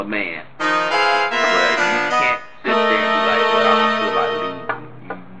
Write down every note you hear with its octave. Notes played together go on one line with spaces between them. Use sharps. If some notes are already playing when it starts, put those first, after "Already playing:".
D#3 F3 D#4
E3 G#4 C5 F5
A#3 B3 F4 E5
F3 B3 D4
B3 D#5
A3 A#4 D#5